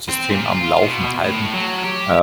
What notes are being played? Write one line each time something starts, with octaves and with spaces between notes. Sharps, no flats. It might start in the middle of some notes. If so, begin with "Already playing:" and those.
C4
A#2
F4
B2
A2
F#3
G4